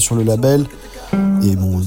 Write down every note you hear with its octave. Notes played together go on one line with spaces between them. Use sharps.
G3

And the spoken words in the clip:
sur le label. Et mon,